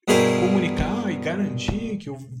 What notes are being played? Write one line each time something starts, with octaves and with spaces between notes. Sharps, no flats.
G2 B2 E4 G#4 A#4 C5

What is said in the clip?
comunicar e garantir que o